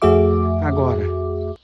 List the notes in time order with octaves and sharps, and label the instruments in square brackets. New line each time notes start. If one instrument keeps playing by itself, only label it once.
[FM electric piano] F2 A3 F#4 G#4 E5 D6